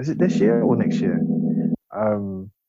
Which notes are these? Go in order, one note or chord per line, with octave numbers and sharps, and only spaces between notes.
E3 G3 G#3 A#3 B3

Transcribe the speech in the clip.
is it this year or next year? Um,